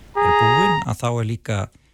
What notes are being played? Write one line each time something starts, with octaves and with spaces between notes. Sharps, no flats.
G#4 A#5